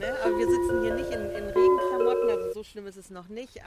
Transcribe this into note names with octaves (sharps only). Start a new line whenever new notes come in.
C5
F4
F4
C5
D5
D5
D5
F#4
C#5
A#4
A#4